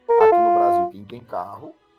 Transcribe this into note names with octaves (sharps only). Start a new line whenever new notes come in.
A#4
A4
F4